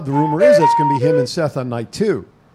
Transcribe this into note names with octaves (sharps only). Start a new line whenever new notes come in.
A5
D5
A#5
B4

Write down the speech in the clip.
The rumor is that's going to be him and Seth on night two.